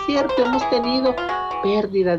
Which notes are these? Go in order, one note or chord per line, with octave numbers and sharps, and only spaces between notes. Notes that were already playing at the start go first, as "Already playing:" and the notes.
Already playing: G4
A#3
C5
C#3 B4
A#4
A4
E3 G#4
E3
B3
F4
G#3 F#4
E3